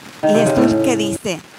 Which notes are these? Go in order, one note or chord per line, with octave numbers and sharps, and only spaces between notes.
D#3
C3
C#3
A2